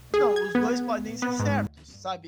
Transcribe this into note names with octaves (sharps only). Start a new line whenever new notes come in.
G#4
G#6
B3
B3
G#2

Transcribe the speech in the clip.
Não, os dois podem ser certos, sabe?